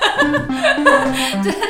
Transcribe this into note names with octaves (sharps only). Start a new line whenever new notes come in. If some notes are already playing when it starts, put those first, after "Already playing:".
D4
C4
D4
C4
C4
C4
G3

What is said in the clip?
就